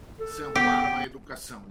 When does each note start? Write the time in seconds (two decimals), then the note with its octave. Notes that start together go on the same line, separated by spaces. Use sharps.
0.20 A4
0.55 B3 G4